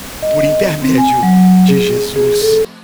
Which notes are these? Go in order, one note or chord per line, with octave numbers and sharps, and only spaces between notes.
D#5
C4
G#5
F#3
G#4
G#4
A4